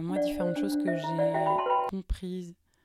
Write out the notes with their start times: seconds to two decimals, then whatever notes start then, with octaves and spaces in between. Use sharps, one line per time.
0.09 D4
0.16 D5 F#5
0.24 D4
0.40 C5
0.56 D4
0.72 D4
0.88 C5 E5
1.04 E4
1.19 E4 D5 F#5
1.34 F#4 E5 G5
1.46 F#4 G5 B5
1.58 A5 C6
1.66 B4 G5 B5